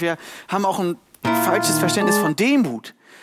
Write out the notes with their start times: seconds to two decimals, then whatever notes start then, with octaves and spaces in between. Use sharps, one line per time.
1.25 A#2 E4 F4
1.65 D#3
2.00 G#3 D5 A5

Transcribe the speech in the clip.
wir haben auch ein falsches Verständnis von Demut.